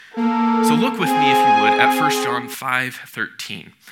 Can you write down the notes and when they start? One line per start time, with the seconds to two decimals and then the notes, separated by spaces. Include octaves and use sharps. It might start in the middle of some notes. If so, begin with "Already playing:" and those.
0.17 A#3 A4
1.04 C4 G#4 G#5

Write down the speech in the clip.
So look with me if you would at 1 John 5:13.